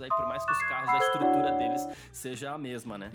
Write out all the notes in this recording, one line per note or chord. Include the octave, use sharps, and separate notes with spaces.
E5 C6 D#6
C#6 D6 F#6 A6 E7
G#6 C7
F#5 B5 E6 C7
A4 C5 E6 G#6 G7
D4 E4 F#4 C#5 D5 F#5